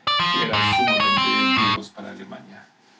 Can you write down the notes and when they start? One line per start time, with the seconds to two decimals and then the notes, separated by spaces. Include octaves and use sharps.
0.07 D5
0.20 F3
0.53 G#2
0.73 G5
0.88 D#5
1.00 C#5
1.18 C4
1.58 A2